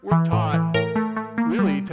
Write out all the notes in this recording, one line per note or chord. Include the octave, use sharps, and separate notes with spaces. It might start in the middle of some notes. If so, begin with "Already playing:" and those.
E3
A2
E3
A2 A#4
A3
A3
A#3
G3